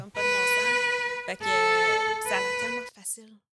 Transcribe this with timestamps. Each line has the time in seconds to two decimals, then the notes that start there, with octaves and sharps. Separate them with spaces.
0.17 B4
1.43 A4
2.27 B4